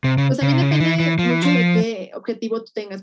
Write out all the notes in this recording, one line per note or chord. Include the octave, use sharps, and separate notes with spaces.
C3
C#3
C#3
C3
C#3
D3
E3
E3
F3
E3
F3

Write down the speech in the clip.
Pues también depende mucho de qué objetivo tú tengas.